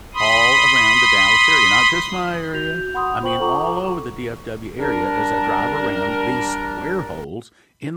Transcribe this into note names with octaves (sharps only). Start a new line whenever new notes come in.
B5 C6 D#6
F#4 G6 F7
F#5 B5 C6 D#6
F4 C5 G5 C#6 F#7
A4 F#5 A#5 C#6 D6
G3 D4 A#4